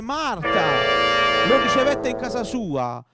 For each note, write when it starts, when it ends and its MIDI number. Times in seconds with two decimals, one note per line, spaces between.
0.43 2.61 40
0.43 2.61 45
0.43 1.92 58
0.43 1.92 74